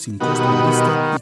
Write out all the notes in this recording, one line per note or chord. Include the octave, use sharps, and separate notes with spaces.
B2 D#3 G3 B3 D#4 F#4
D#3